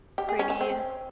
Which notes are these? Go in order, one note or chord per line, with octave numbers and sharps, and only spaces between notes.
G4
G#4
C#4
C#4
C4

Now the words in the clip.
pretty